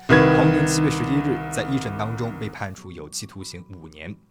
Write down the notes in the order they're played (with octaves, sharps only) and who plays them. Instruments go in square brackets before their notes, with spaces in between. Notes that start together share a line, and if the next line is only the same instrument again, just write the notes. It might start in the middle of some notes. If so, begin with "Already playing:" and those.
[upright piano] C2 D#3 B4 G#6